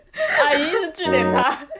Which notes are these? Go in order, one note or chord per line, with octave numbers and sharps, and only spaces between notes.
F#2 D#4